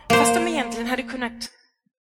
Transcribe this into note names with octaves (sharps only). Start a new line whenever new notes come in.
A#3 C5